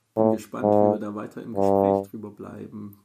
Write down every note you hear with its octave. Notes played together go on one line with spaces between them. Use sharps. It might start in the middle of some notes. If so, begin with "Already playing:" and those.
A2
G#2
G2